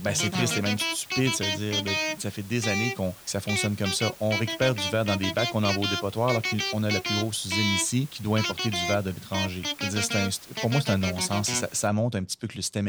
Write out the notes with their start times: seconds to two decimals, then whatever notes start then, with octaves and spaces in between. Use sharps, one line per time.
0.20 F3
0.35 F#3
0.51 A#3
0.66 B3
0.81 E4
1.12 F#4
1.27 E4
1.43 D#4
1.73 D4
1.87 D#4
2.64 G4
3.49 G4
3.56 F#4
3.86 G4
4.02 F#4
4.32 E4
4.48 E4
4.62 D#4
4.78 D4
5.08 D#4
5.23 E4
5.39 F4
5.65 F4
5.69 F#4
5.84 F4
6.29 F#4
6.45 F#4
6.60 G4
6.91 F#4
7.06 F4
7.52 E4
8.38 E4
8.44 F4
8.59 F#4
8.73 F4
9.34 D#4
9.65 D4
9.81 C#4
9.96 A#3
10.11 A#3
10.57 A3
10.72 A#3
10.87 A3
11.03 G3
11.18 F#3
11.32 F3
11.48 B2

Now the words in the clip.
Ben, hein. c'est triste ouais. et même stupide, c'est-à-dire ça fait des années qu'on, que ça fonctionne comme ça. On récupère du verre dans des bacs qu'on envoie dépotoir alors qu'on a la plus grosse usine ici qui doit importer du verre de l'étranger. Pour moi, c'est un non-sens et ça, ça montre un petit peu que le système